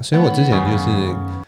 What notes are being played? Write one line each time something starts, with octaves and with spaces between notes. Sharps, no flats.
D#3 A3 B3 C#5
F#2 C#3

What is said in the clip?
所以我之前就是。